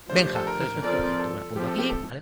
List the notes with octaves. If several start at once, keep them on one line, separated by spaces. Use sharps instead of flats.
F3 A3 D4 G4 C5
A4
A#4
F3 C4 F4 A4 A#4 D5
A4
F3 A3 C4 G4
A4
G4
A4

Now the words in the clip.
Benja. Perfecto, bueno, apunto aquí, ¿vale?